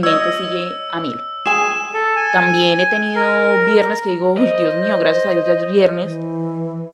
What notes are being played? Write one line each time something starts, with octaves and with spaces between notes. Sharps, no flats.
C#5 D#5 E6
G#4 G#5 E7
A4
G#5
A#4
C5 D#5
E3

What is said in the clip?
mente sigue a mil. También he tenido viernes que digo, Dios mío, gracias a Dios ya es viernes.